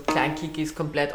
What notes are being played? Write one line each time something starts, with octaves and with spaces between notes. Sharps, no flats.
D#3